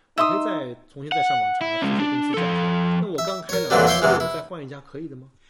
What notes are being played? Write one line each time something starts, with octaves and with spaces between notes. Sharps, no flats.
D#4 E5 C6 D#6
F#5
E4
G#3 C#4
D4
F3 A4
E5
A#4 C#5
F2 A#2 D3 E3 F#3 G3
C#5 E5 F5 G5 C6 D6
E2 C3 E3 G#3
E4